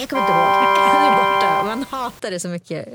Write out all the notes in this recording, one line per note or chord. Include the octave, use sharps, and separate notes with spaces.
G3 G5 C6